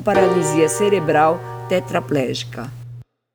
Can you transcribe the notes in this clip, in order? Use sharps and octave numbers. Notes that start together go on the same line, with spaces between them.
F#4 G4 A#4 D5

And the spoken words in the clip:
paralisia cerebral tetraplégica.